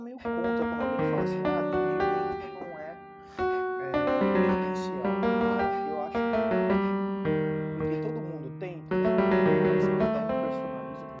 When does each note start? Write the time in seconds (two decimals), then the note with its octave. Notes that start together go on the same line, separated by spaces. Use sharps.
0.25 A#3
0.44 A#3
0.62 A#3
0.80 C4
0.99 D#3
1.18 F#3
1.45 D4
1.73 F#4
2.00 G4
3.39 F#4
3.94 D4
4.07 C4
4.21 G3
4.35 F#3
4.49 F#3
5.05 G3
5.23 A#3
5.41 A#3
5.59 G4
6.15 A#3
6.33 A3
6.51 F#3
6.70 G3
7.25 D#3
7.80 D#3
8.91 F#3
9.05 A3
9.18 G3
9.31 F#3
9.46 D#3
9.65 F#3
9.83 G3
10.00 A3
10.29 C4